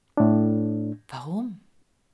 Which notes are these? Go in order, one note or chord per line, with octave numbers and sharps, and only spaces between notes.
A2 D4